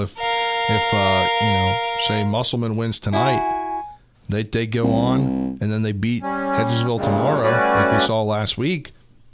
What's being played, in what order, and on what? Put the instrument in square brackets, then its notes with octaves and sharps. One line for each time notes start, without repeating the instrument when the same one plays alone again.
[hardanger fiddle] A#4 F5
[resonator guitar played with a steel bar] E4 F#4 [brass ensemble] G#5
[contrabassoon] C2
[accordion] G3 C#4
G2 A#2 C#3 G3 G#3
G3 A3 C#4 F#4 B4 D5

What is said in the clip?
If if uh, you know, say Musselman wins tonight, they they go on and then they beat Hedgesville tomorrow, like we saw last week.